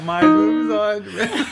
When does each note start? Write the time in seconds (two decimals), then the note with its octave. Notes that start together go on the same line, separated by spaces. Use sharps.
0.22 D#4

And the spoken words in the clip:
Mais um episódio.